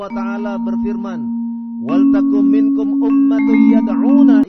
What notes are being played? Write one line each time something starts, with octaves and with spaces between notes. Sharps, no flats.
A#3
A#3
C#4
C#4
A3
A#3
A3
A#3
C#4
C#4